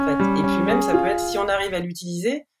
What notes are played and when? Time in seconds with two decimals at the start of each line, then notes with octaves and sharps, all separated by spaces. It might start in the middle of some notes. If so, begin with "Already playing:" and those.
Already playing: C#4
0.20 G3
0.44 C#4
0.69 G#4
0.94 F4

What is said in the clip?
fait. Et puis même, ça peut être, si on arrive à l'utiliser,